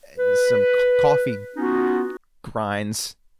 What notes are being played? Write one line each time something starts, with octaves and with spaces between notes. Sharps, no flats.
B4
B3 C#4 D#4 F4 F#4